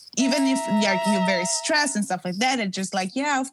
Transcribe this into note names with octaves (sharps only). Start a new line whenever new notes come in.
E5 A#5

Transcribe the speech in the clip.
even if you're, you're very stressed and stuff like that, it's just like, yeah, of